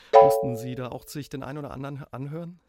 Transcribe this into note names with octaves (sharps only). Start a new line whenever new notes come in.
A4 C#5 F5 G5 B5